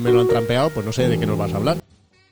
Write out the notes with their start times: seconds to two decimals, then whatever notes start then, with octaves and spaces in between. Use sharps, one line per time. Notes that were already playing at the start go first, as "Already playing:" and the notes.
0.07 F#4
0.29 A#4
0.98 E1